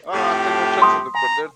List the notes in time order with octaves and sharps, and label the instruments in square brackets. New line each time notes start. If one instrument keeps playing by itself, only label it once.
[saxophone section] F2 A2 [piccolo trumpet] G4
[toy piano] C6 D#6
[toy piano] G#5 [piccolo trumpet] A#5